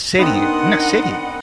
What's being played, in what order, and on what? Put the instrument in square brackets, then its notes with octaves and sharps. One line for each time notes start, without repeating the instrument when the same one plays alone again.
[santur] B3 C4 [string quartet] D4 A#4 D#5 [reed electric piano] D#4 [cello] F#5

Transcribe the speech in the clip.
serie, una serie.